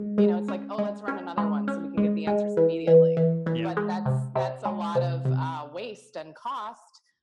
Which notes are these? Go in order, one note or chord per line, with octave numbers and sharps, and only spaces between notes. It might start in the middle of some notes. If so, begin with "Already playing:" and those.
Already playing: G#3
G#3
C#4
G#3
C#4
G#3
C#4
G#3
G#3
E3
E3
E3
E3
G#3
C3
C3
G#3
C3
C3